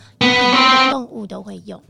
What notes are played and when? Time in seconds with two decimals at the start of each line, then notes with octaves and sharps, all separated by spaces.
0.21 B3
0.53 C4